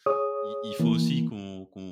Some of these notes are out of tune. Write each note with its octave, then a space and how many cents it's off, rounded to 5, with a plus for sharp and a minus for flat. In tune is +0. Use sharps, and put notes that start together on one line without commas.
G#4 +0 C#5 +0 D#6 +0
E3 +0 A#3 +0